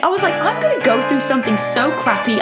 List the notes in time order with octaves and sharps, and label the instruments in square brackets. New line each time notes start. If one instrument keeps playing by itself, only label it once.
[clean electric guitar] D3 G#3 D4 G#4 [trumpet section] D5
[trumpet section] B4
[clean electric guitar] D3 G#3 D4 G#4 [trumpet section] C5
[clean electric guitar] B2 G#3 D4 [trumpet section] D5
[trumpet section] C5
[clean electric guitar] B2 G#3 D4 [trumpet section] D5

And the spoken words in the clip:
I was like, I'm gonna go through something so crappy.